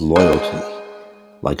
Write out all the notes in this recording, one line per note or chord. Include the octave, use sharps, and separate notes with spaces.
G#3 D#5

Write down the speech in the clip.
loyalty, like